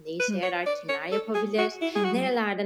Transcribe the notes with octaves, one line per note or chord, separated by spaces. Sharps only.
B4
C#5
D5
C#5
A4
G#4
F#4
E4
G#4
F#4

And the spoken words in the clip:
ne işe yarar, kimler yapabilir, Hı-hı. nerelerde